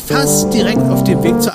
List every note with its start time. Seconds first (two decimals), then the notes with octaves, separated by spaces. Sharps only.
0.10 D3
0.27 G3
0.42 D2
0.59 A#3
0.76 C3
0.92 G3
1.08 D2
1.25 A#3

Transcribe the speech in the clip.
fast direkt auf dem Weg zur